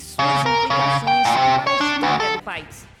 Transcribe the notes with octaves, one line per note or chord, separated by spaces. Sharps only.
C#3
A#4
C#3
G5
A#2
C3
C#5
D4
D2
A4